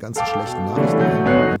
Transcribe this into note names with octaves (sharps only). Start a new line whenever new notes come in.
A4 F5 G5 A5 D6
B2
D3 E3 G3 A3 A#3 C#4
F#3 A3 F#4 G6
G1 D3 B3 C#5 F#6 C7
D#4 F#4 D#5